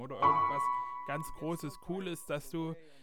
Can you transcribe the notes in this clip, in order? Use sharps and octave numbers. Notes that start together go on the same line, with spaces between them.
B5 C#6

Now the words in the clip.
oder irgendwas ganz Großes, Cooles, dass du